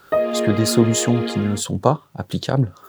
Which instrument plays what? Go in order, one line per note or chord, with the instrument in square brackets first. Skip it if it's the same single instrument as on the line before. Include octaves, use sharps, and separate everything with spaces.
[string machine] A#3 F4 G#4 [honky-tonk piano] D#5